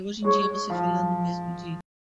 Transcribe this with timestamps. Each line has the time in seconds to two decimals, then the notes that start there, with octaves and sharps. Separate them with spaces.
0.24 G#3 C#5
0.70 F3